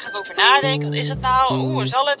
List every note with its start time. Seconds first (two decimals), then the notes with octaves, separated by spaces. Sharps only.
0.06 G6
0.38 G4
0.63 D3
1.14 B1
1.50 C3